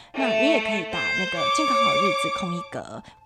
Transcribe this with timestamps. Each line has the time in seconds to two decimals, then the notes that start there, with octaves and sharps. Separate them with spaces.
0.15 A3
0.92 C5
1.35 C#5 D6